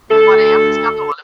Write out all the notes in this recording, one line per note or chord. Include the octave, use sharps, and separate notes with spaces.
D2 A4